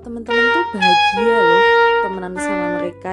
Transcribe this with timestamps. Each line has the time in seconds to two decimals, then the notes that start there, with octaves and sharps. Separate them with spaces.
0.30 A#4
0.80 G#5
1.18 A#4
2.37 D4